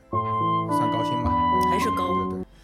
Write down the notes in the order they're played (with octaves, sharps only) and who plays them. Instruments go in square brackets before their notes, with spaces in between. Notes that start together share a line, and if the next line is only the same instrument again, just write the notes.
[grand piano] A2 [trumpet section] C6
[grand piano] E3
[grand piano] D4 [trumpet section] B5
[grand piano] D4
[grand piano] E2 [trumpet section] B5
[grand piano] F#3
[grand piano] F#2 [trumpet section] C6
[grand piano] F#3